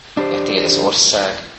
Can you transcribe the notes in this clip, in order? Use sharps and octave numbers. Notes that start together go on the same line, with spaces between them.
D4 G4 C5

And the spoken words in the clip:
de Téd az ország,